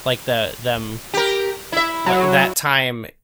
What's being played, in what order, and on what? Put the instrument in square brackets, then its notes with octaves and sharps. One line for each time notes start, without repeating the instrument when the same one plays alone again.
[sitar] G4 A#4
E4 E5
[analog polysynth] F#3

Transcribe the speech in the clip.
Like the them like that time